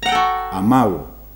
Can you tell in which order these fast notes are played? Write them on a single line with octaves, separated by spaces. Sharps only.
A#5 F#5 G5 A4 F#4